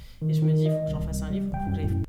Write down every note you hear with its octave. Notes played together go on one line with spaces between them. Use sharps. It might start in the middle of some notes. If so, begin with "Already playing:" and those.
D#3
D#3
D#5
C2
C2
G3
G5
F#2
A2